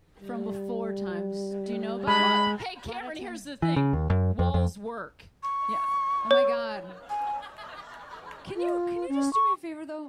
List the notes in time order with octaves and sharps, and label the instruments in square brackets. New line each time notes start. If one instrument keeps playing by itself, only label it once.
[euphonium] G3
[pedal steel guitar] G#3 [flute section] B5
[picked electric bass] E3
C#3
D#2
F#2
F2
F2
[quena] C#6
[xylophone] C#5
[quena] G#5
[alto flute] F4
C#4
C#6